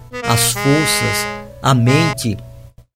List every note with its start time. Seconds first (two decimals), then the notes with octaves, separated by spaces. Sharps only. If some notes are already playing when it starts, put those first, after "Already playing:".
0.13 B3
0.23 A#3
0.56 G#3
1.88 G#3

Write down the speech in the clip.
as forças, a mente